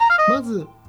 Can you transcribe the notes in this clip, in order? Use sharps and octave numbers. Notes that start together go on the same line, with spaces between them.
A#5
F5
D#5